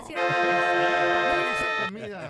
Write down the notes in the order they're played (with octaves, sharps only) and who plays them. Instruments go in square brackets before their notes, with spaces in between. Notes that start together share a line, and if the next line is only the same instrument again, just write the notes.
[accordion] F4 C5 [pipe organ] A4 D#5